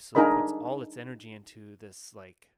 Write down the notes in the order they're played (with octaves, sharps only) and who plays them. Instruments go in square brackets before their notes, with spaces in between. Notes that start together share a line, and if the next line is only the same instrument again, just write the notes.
[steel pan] D4 D#4 G#4 A#4 D#5 B5